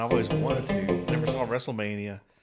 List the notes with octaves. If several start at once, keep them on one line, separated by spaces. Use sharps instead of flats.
F2
D#3
C3
G3
F2
D#3
C3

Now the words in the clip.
I always wanted to. Never saw WrestleMania.